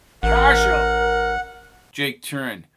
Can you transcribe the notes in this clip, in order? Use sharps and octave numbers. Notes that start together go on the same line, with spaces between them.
A1 A#4 F#5